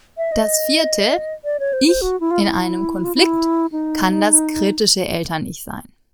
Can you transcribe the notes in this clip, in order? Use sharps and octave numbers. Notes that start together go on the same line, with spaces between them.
E5
D#5
D5
C#5
C5
C5
F#4
E4
F4
E4
F4
E4
D#4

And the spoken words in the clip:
Das vierte, ich in einem Konflikt kann das kritische Eltern-Ich sein.